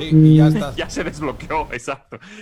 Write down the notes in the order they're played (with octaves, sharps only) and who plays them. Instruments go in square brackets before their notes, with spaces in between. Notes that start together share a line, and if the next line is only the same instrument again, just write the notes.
[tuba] D#3